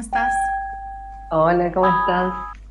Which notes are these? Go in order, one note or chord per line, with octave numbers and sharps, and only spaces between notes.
G5 G#6
G#5 B5 D#6 E6 G#6